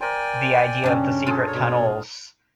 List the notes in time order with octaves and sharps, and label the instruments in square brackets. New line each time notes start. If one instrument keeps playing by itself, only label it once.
[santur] A#4 C5 [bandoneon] D5 G5 G#5
[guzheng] G2 C#3 [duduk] C#4 [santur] D4
[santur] F4 G#4 [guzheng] A4 C5
[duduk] B2 [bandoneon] C#5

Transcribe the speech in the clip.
the idea of the secret tunnels